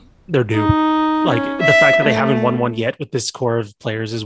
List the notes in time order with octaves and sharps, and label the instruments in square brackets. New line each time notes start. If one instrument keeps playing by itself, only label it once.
[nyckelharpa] D#4
C#4
E5
A3